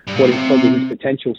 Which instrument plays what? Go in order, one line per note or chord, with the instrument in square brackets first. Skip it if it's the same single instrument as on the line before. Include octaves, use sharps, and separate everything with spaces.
[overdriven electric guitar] G2
A#2
A2
C3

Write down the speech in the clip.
what is probably his potential.